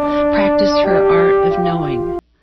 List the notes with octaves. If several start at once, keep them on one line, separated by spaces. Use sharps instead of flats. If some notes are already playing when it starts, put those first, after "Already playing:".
Already playing: D4
G4
F4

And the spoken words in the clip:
practiced her art of knowing,